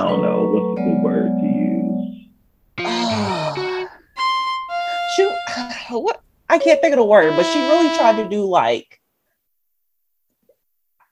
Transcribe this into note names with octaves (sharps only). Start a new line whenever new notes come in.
F#3 A3 A4 B4 A#5 C#6
F#3 G#3 B3 C#5 D5
F3
G#2
D5 D#5
F#4
C6
F5
C#5
E4